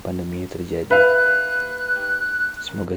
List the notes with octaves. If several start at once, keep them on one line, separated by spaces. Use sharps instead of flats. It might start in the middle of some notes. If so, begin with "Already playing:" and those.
B4 E5 F5 F#6